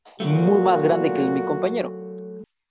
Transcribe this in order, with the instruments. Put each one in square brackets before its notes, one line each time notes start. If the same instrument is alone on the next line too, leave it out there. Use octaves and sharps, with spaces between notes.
[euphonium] A#2 [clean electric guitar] F#3 A3 [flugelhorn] F#4